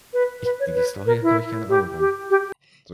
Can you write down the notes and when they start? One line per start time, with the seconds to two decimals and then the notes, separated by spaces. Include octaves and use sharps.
0.13 B4
0.44 B4
0.60 C#5
0.75 B4
1.06 A#4
1.22 E4
1.69 G4
1.99 G4
2.30 G4